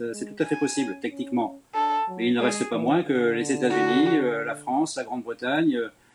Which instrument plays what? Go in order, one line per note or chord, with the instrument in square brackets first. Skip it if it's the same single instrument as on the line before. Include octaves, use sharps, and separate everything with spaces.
[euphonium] G#3
[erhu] G#5
[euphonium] C#4
C#4
[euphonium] D4 [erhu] A4
[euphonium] F#3
[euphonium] G#3 [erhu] G#4
[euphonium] E3
D3
[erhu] F#4